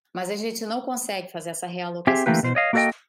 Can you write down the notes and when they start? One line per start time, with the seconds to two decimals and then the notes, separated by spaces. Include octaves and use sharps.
2.07 C4 G4 G#4 E5
2.26 D3 E3 A3 A#3 G4 B4
2.43 B2 C5
2.55 C#5 D#5 F5
2.73 A#3 F#4 A4 C5 D#5 G5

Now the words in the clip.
Mas a gente não consegue fazer essa realocação sem custo.